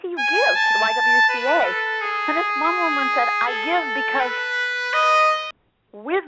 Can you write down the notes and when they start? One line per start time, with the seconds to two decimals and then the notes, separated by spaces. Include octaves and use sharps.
0.19 G#5
0.55 A5
1.29 B4
1.64 A4
2.01 G#4
3.47 A4
4.20 B4
4.94 D#5